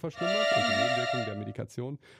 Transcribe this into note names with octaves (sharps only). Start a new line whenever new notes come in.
D5 E5 F5 F6 A#6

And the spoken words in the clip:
verschlimmert und mhm. die Nebenwirkungen der Medikation,